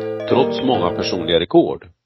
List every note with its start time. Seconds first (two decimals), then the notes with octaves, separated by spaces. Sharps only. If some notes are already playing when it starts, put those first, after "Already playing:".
Already playing: A2 A4 C5
0.20 D#5
0.30 G3 A#3 A#4 D5
0.74 A2 A4 C5